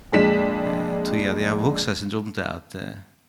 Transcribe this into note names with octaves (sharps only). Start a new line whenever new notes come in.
F2 A#2 G#3 D4 B6 E7